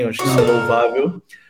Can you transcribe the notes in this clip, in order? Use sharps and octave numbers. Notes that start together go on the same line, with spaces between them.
F#4
D#4
A4
A#4